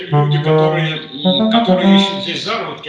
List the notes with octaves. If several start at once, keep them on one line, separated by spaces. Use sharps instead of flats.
D3
D#3
F#3
A3
A#3
F#3
G3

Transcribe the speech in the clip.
люди, которые, которые ищут здесь заработки,